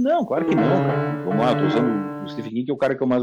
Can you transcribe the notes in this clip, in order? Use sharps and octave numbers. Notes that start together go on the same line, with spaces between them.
E3
D#3
D3
C#3
D3
D3
D3
D#3
D3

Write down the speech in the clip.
Não, claro que não, cara. Vamos lá, eu tô usando o Stephen King, que é o cara que eu mais